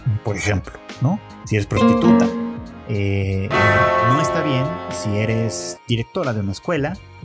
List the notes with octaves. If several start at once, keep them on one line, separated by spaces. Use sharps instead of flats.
A#3 C5
F#2 A#3
F2 A3 F#4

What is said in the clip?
por ejemplo, ¿no? Si eres prostituta. Eh, no está bien si eres directora de una escuela,